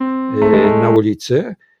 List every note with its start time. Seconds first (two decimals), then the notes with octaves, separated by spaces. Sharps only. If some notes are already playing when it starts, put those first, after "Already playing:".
Already playing: C4
0.41 A3
0.53 G#3
0.64 A3